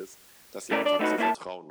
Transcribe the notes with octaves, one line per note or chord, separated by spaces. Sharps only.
C#3 A3 E4 A#4 D5
D4 D5
A3 B3 D#4 F#4 B4
A#3 E4 C5 A5